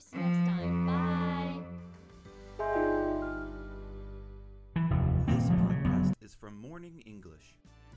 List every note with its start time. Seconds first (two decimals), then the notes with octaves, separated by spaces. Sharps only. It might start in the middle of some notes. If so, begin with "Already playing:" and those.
0.13 F3
0.60 F2
2.59 G#4 D#5 E5 G#5 C6 G6
2.73 D#4 F4 D5 D#5 G5
3.22 F6
4.76 E3
4.90 F1 D#2
5.28 A#2 D#3 A#3 C4
5.50 F3 F#3 G#3 A3
5.69 C#3
5.85 F#1 F#3 B3